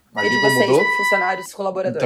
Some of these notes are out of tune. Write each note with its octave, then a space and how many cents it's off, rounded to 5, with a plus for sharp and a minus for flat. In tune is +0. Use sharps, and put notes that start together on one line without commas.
B5 -30
B5 +5